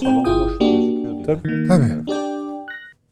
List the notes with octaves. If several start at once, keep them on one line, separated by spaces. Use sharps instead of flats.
C4 G5
G1 E4 F4 G#4 G5 D#6
A#3 D4 F#4 G4
D#3 A#3
D4 G4 D5 G5
F#6 A#6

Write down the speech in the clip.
salon boş gözüküyordu Tabii. yani. Tabii.